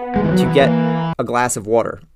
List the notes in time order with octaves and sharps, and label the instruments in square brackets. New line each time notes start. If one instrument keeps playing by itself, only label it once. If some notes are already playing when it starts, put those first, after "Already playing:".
Already playing: [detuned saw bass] B3
[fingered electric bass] G#3
E3
F#3
E3
[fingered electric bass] E3 [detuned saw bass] A#3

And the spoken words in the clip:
to get a glass of water.